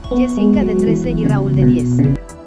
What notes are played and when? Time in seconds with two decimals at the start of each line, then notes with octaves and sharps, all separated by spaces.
0.11 B3
0.37 G#3
0.61 F#3
0.87 E3
1.24 C#3
1.62 B2
1.99 C#3